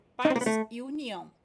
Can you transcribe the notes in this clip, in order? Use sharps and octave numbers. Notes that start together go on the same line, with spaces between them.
D#4
C4
A#3
B3
A3